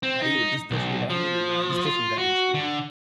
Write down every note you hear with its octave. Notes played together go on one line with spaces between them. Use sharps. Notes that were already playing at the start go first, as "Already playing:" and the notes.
C4
D#4
B1
F3
F4
F#4
D3